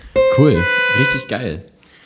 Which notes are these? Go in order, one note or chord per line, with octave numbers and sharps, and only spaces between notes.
C5
B4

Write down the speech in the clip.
Cool, richtig geil.